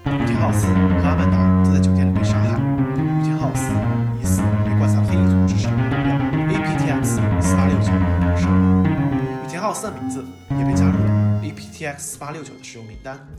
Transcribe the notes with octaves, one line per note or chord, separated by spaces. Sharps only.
C#3
A#2
G#2
G#2
F#2
F#2
F2
F2
F#2
F#2
G#2
G#2
A#2
C#3
C3
D#3
C3
C3
G#2
A#2
F#2
G#2
G#2
G#2
F#2
G#2
A#2
C3
C#3
C#3
C3
D#3
D#3
C#3
C3
A#2
G#2
F2
F#2
F#2
G#2
F#2
F2
F2
F#2
D#3
C#3
C3
C#3
F#2
G#2